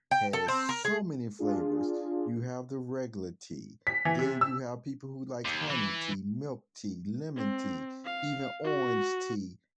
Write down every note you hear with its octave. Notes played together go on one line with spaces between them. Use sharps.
G5
A4
C4
A#4
G#4
D4 F4 G#4
B6
E3
C3
E6
D#2
E3
C4
F5
F#4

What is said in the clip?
has so many flavors. You have the regular tea. Then you have people who like honey tea, milk tea, lemon tea, even orange tea,